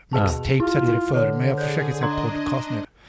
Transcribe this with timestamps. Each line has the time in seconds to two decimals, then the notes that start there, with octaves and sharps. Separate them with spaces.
0.13 B2 G#4 A5
0.60 E4 F4
1.14 D3 B4 C#5
1.58 G#4 C5 D5 G6
2.02 D4 D#5 A#5 C6 G#6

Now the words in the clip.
Ja. Mixtapes hette Mm. det förr, men jag försöker säga podcast nu.